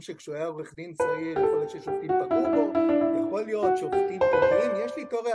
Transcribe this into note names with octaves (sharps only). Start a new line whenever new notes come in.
B4
G4
A4
G4
F#4
E4
E4
D4
E4
D4
E4
F#4
G4
C5
B4
C5
D5